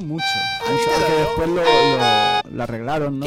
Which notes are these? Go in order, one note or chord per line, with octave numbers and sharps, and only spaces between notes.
G5
A#4
F4 A#4
G#4 F#5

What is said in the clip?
mucho. ¿A ti te aunque dolió? después lo, lo, lo arreglaron, ¿no?